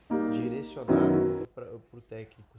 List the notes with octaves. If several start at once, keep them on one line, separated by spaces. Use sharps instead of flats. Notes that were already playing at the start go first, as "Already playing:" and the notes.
G3 A#3 D#4
F#2 D#3 F#3 B3 E4